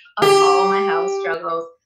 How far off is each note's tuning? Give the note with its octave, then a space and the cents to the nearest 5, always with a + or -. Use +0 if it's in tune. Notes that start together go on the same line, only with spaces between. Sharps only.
G4 +5